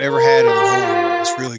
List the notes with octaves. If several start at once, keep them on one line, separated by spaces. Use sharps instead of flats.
A#4
G4
F4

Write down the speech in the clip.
ever had in the whole world it's really